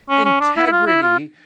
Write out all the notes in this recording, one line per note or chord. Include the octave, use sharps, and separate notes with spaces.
C#4
C#4
D4
E4
E4
F4
E4
F4